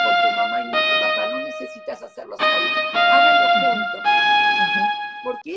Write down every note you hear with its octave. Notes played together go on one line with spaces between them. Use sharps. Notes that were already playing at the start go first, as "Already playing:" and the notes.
Already playing: F5
D#5
D#5
F5
G#5